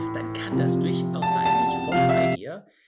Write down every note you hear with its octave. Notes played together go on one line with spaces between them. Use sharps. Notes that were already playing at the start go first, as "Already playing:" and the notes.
Already playing: A2 E3
C3 F3
A5
A5
C3 F3 F5
E5